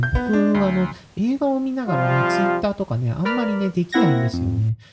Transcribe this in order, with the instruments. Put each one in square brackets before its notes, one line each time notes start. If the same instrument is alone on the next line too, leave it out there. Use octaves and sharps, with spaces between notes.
[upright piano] G6
B3
D4
D2
[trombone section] C3 F3 G3 F4
[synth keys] A#4 B4 D5 B5 F6
A#3 C4 E4 F#5 G#6 A#6
F2